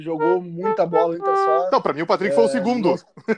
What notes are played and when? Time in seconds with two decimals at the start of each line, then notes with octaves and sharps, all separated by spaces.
0.20 A#4
0.64 A4
0.93 A4
1.23 G4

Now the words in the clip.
jogou muita bola, o Inter só. Não, para mim o Patrick é, foi o é, segundo.